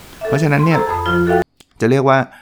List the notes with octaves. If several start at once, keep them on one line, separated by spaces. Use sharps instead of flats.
A4 E5
C6
G#4 A4 C5 A#5 E6
F2 B5 D#6
F3 F4 C5
F#4 A4 E5 F5 G5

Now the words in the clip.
เพราะฉะนั้นเนี่ยจะเรียกว่า